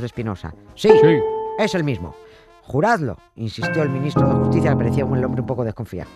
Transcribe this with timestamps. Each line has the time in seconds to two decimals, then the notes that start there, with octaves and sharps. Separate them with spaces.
0.89 A4
3.61 A#2 F3 F4 G6 C#7 E7
4.16 F1 E3 C4 G#4 D#6